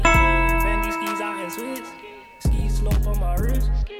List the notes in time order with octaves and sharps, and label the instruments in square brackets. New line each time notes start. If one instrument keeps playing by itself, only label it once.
[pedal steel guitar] E4 [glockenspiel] A#5 C#7 E7